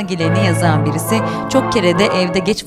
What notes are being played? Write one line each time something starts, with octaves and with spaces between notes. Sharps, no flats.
A2 E3 C#5
A2 E3
A2 E3 C5
A2 F3 C5
C3 D#3 C#5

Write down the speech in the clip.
geleni yazan birisi çok kere de evde geç